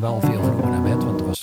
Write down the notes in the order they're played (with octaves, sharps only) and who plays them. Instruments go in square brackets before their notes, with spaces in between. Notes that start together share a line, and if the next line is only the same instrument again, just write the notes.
[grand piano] G3
[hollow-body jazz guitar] D3 [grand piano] F#3
[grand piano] F#2 [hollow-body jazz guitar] C3
[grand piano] F#2
[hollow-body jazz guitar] C3
B2
[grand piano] B3
D#3
F#3
D#3